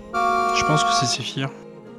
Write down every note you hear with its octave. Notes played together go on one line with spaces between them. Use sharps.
A#3 F#4 D6 F6